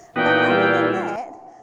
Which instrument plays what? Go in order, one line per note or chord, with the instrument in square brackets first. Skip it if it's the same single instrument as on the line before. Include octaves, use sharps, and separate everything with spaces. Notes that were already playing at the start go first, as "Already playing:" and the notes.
[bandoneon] A#2 E3 [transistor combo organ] B3 D#4 F#4 [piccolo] G5
[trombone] G3 [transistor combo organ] E4 F4